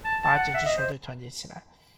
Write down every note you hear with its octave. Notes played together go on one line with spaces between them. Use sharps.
A5
A5
F#5
E5
D#5
C5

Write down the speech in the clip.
把整支球队团结起来。